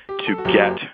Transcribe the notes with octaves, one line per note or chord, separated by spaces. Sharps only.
G4
A4
F#4
F#1 F#2 F#3 G4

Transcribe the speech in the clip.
to get